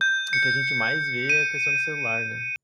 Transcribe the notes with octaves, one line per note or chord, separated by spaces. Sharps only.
G6
C#7
D#7